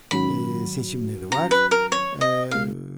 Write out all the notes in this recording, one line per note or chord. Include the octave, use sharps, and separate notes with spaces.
G#2 D#3 F#3 C#4 F#4 B5
A#5
B4
A#4
C#5
D#5
B2 G#3 F5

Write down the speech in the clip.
e, seçimleri var. E,